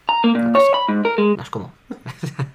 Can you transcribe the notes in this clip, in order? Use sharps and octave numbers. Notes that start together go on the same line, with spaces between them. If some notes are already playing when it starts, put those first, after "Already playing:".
A#5
A#3
A#2
C#5
B5
G#2
A#4
G#3